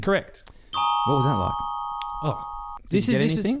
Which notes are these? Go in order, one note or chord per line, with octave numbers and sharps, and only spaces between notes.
G#5 A#5 C#6 D#6 G7